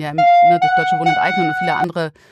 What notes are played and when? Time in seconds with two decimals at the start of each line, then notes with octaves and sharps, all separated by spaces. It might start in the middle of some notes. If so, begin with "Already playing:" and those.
0.18 F5
0.62 F#5
1.06 F#5